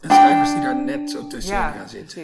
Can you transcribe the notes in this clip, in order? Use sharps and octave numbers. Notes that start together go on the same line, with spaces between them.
D4 G5